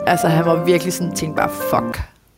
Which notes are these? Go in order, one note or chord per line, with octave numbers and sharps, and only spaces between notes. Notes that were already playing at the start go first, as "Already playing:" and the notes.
Already playing: F1 D5
F5
F5
F3 D5
C5
C4
G2
D4 D5
C5
A#2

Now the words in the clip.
Altså, han var virkelig sådan, tænkte bare, fuck.